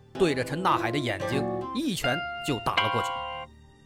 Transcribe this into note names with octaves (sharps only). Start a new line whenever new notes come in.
E3 C4 G4 D#5
E4 F4 D#5 F5
F3 G3 C5 D5
A#2 F#3 F#4 C5 D5
C4 C6
F5
C5 F5 G5 B5 C#6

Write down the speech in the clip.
对着陈大海的眼睛一拳就打了过去。